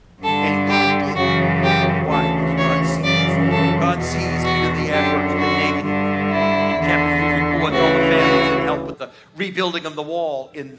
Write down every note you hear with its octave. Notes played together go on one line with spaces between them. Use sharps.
G2 D3 A4
G4
F#2 C#3 E3 F#4
G4
D2 C#3 E3 A4
C#5
F#2 C#3 E3 D5
A4
E2 B2
F#4
F#2 D3 G4
F#4
G2 D3
E4
E2 D3
D2 C#3 E3 F#4
F#4